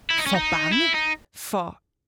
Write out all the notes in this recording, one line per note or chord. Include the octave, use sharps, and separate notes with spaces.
E4
D#4
C#4
D#4
E4
D#4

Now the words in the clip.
for bange for